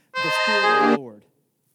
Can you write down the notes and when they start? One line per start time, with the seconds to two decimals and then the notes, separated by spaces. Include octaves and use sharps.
0.15 C5 D#5 A5 A#5
0.63 A#3 D4 G4 G#4